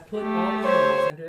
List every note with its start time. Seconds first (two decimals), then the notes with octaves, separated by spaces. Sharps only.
0.18 A3 G4
0.64 C5 C#5